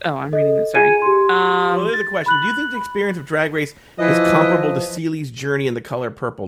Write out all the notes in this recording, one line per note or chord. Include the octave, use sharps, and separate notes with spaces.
A4 D#5
F4 G#4 G#5 G#6 C#7 D#7
G4 C6
A6
B5 F#6 F#7
E3 F3 D#5